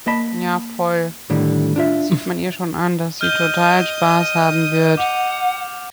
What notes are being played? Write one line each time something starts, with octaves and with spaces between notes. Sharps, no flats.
A#3 D#5 A5 B5
A2 D3 D#3 G3
D4 F4 E5
D#5 D#6 F6 G6 G7
F#5 D6 F7